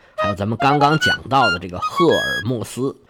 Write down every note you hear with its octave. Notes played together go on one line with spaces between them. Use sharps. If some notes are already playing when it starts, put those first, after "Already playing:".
D#5
F5
F#5
G#5
F6
F#6
F6
D#6
C#6
G#6